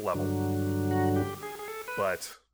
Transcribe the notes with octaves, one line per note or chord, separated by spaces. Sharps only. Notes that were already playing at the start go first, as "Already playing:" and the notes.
G2 D3 F#3
F#4
G4
G#4
G#4
A4
B4